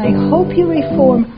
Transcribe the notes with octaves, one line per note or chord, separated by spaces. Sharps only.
G2 D3 G3 B4
B4
E5
G2 E3 G3 E5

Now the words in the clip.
I hope you reform.